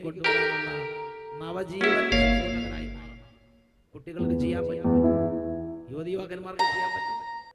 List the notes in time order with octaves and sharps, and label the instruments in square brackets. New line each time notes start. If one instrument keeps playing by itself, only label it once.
[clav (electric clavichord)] G4 A#4 [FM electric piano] A4 A#5 F6
[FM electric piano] A#3 F#4 [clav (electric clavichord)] C#4 E4
[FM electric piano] G1 A#3 C#5 [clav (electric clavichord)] F5
[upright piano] E2
B4
E2
E4
[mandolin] A#5